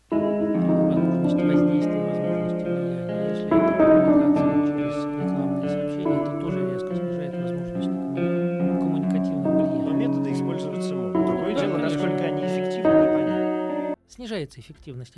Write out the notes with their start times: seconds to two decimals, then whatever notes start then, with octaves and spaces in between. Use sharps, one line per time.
0.12 G#3 E4
0.40 D#4
0.54 F2
0.69 D#4
0.97 F3 E4
1.24 D4
1.39 F3
1.54 D4
1.82 G#3
2.24 F3
2.66 F3
3.09 G#3
3.51 F#3 E4
3.80 D#4
3.94 F#2
4.08 D4
4.36 D3 D4
4.78 D3
5.20 F#2
5.63 D3
6.05 D3 E4
6.48 F#3
6.91 F3
7.33 F3
7.75 F#2
8.17 F3
8.60 F#2
9.03 F#2
9.45 F#2 D#4
9.87 C#3
10.30 F#3
10.73 F#3
11.15 F#3 E4
11.57 D3
12.00 F#3
12.43 F#3
12.85 F#3 D#4
13.27 F#3
13.70 D4